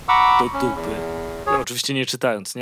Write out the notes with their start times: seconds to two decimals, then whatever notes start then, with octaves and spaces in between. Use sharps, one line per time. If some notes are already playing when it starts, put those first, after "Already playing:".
0.09 F#5 A#5 B5 C#6 D6 E6
0.54 C#4
0.74 E2
1.46 G#4 C#5